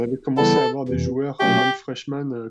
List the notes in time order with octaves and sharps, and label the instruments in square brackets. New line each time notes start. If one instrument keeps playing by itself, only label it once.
[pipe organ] C#3 E3 G3 B3 E4 [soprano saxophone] A4
[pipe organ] F2 C3 E3
[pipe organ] B2 F#3 A3 C#4 F#4 [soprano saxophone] G4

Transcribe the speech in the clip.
avait commencé à avoir des joueurs, euh, même freshman,